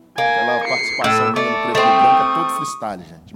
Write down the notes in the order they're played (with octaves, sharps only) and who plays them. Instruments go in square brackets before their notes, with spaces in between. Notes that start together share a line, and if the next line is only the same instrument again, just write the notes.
[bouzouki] A#3 [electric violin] G#5
[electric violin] C7 C#7
[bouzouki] A2 [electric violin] A3 E6
[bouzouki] A3 [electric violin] D5
[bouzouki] A3 C4 [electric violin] C#6 D#6